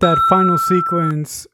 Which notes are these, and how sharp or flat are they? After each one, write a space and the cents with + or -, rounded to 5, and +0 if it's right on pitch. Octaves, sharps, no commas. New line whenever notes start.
E6 +25